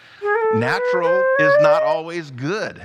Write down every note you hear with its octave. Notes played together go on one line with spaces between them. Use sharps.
G#4
A#4
A4
A#4
B4
B4
C5
C#5
D5
D#5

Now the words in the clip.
Natural is not always good.